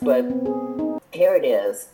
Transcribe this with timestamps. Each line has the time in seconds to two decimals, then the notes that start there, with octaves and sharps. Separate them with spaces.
0.02 B3
0.30 C4
0.46 G#4
0.79 D#4